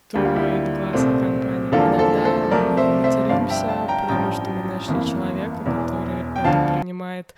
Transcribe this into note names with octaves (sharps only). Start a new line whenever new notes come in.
D2 D3 G3 A#3 G4
F4
E4 G4
C2 A#2 A3 C4
E2 D3 F3 A#3 F4 A4
A4 C5
A4 C5
C2 C3 F3 A3 A#4 D5
C5 E5
C5 E5
G1 G2 F3 D5 F5
E5 G5
F5 A5
G5 A#5
A1 G2 F3 G5 A#5
G1 F2 E3 A#3
E1 E2 E3
G5
D2 D3 F3 F5 A5